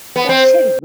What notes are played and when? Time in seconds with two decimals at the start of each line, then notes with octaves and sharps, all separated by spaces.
0.16 B3
0.29 C4